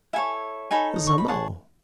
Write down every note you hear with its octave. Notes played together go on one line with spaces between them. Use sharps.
E4 A4 C#5 E5 G#5
D#4 A4 C#5 G#5 B5
D#6
C#6
B5
G#4 C#5 F#5 A5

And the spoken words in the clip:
za mało,